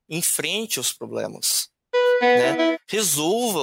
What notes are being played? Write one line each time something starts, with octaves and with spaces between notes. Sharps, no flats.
B4
B3
E4
E4